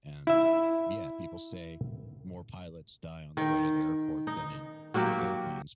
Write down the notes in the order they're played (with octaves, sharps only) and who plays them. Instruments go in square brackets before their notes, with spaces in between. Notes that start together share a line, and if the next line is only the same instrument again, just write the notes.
[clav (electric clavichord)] E4 E5
[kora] D#3 G5
D#4
F#3 A#3 F#4 G4